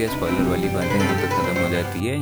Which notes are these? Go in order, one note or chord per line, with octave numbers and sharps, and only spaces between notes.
C3 B4
E3 A3 C4
E3
G3 B3
D3 C5
B4
F3 A3 C4 A4
G4
D3 A4
B4
A3 C4
C5
A2 C5
F3 B3